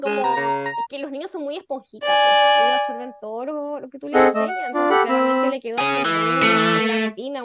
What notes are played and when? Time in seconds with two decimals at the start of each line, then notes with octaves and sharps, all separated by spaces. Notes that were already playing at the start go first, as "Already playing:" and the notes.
0.06 G#3
0.24 C3 A#5
0.36 C#3
0.66 A#5
2.03 D5 G#5
4.14 C4 G#4 A4 D#5 F#5
4.35 A3 D#5 E6
4.48 F#5
4.74 D4 F4 D5
4.90 G4 A4 F#5 B5 F#6
5.09 C4 B5 E6
5.78 C#4 G#4
6.05 E3
6.43 A3